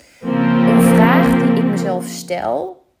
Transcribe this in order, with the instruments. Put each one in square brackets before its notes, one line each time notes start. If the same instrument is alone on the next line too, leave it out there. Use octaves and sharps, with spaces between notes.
[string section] C#3 F3 A#3 C4